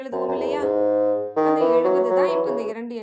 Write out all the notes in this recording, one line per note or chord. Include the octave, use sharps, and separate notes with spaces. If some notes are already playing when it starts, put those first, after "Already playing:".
F#2
F#2
E2
G#2
D#3
E3
F#3
F#3
E3
C#3